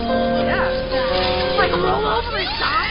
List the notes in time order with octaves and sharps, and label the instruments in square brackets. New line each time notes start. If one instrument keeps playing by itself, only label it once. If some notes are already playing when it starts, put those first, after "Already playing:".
Already playing: [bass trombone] A#3
[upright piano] C5
[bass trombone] F#3 [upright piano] C5
[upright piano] C5
[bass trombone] F#3 [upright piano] C#5
[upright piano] C5
C5
[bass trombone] F3 [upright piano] A#4
[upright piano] A#4